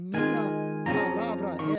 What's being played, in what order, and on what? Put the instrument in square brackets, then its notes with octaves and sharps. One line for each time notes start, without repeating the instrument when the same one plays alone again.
[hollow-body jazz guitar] D#3 G#3 F4 [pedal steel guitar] G#5
[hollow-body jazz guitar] F2 F3 C#4 G#4 [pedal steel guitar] A#5
[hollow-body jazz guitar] D#3 [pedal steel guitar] C#6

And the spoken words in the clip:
minha palavra é